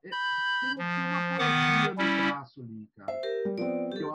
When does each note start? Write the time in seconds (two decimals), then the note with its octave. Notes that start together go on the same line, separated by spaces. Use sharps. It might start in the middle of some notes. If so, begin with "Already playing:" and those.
0.12 B5 G6
0.79 F3
1.39 D#3 B3 F#5 D6
1.98 G3 C#4 E4
3.08 C5 E5
3.23 G4 A#4
3.45 G3
3.58 F3 B3 C4 D5
3.91 G4 A4